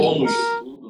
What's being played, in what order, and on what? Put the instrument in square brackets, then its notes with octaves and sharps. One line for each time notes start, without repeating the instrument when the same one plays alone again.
[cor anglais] A#4